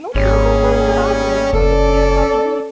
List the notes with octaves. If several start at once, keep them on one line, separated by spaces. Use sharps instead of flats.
G#1 G3 A#3 C#4 G#4
F#1 C#4 A4 D5